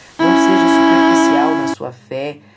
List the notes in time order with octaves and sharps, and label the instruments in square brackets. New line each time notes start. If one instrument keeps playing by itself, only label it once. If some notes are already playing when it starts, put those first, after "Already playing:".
[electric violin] C#4 E4